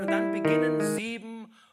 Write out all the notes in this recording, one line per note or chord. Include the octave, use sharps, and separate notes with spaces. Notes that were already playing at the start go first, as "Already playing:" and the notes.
Already playing: G3
E4
D#3
G#3